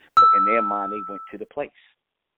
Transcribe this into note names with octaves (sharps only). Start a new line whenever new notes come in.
E6